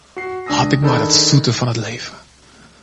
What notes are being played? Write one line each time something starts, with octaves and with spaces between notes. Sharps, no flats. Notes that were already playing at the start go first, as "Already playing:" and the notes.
F#4 C7
C#2 D4 G#5 D#6 E6 A#6
D#3 D4 G#4 A4 B5 G6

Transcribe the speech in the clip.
Had ik maar dat zoete van het leven.